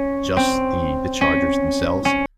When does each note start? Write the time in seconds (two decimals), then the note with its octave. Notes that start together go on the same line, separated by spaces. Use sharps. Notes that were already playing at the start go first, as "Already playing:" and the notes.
Already playing: C#4
0.37 C4
1.21 C#4
2.05 C#4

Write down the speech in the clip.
just the the chargers themselves.